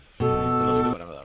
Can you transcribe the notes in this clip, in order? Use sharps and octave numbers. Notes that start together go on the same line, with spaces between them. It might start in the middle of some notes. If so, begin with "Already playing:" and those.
B2 A4